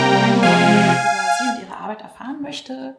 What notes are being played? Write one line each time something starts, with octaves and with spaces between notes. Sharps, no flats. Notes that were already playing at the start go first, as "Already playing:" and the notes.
Already playing: C3 G3 A#3 G5 A#5
C3 F3 G#3 F5 G#5